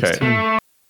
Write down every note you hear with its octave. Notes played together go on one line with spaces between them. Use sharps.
A3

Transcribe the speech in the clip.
16.